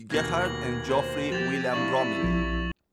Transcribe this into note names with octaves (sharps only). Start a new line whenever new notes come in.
D#1 B2 A#3 G#6 A#6 F#7
C5
F3 G4 G#6 A6 E7 F7
C3 D4 E4 F5 C#6 F#7
A#1 F3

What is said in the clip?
Gerhard and Geoffrey William Bromley.